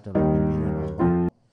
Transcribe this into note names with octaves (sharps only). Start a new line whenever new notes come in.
D#2 D#3 G3 D#4
F2 F3 C4 F4